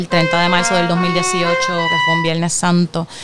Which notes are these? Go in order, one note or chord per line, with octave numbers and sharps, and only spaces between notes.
C5
A#3
F#4
C5
B5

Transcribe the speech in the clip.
el 30 de marzo del 2018, que fue un Viernes Santo,